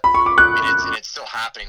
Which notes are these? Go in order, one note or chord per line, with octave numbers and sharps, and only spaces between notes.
B5
C#6
D6
F#6